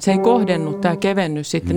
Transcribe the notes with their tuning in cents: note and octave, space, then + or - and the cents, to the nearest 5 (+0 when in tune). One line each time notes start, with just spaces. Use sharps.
G3 -25
G3 +20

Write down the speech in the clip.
Se ei kohdennu tämä kevennys sitten mm.